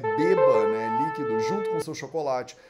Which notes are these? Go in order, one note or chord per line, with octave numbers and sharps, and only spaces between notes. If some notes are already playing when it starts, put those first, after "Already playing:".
A4
A4
C5
A4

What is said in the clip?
Beba, né, líquido junto com seu chocolate.